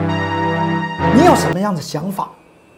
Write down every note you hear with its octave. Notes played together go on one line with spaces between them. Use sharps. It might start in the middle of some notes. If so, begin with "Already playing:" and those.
Already playing: G2 E3
A#5
F2 C#3 E3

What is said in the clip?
你有什么样的想法，